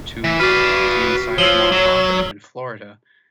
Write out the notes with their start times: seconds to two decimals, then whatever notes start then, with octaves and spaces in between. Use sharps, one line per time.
0.24 E3 B6
0.40 F#4 B4 D5 F6 C7
1.38 F3 C#5 E6 F#7 G7
1.72 F#3